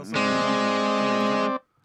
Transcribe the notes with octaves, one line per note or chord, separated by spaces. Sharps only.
G#3 C4 D5